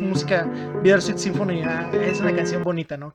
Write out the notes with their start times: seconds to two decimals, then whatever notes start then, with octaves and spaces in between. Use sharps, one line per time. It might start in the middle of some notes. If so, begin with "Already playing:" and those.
Already playing: F3 E7
0.15 D3
0.45 B3
0.74 G#3
1.04 F3
1.34 D3
1.64 B3 D#7
1.93 G#3
2.09 E7
2.23 F3